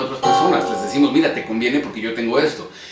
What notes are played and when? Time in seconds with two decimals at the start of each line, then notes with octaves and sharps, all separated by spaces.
0.23 C4 C#4 F#4 A#4 G5